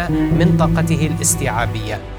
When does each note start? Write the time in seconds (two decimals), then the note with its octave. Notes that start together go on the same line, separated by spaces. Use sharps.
0.09 D#3
0.31 G#1 E3 F3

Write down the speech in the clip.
من طاقته الاستيعابية